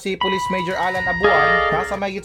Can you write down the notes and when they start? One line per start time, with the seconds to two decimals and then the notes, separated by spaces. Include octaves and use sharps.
0.21 B5
0.74 A#5
1.24 G#4 A4 D5 D#5 F5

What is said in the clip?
si Police Major Alan Abuan, nasa mahigit